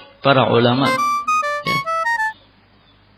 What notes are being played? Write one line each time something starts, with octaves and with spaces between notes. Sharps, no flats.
C5
D6
D#6
D5
C#6
E5
A#5
A5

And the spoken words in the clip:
para ulama. Ya.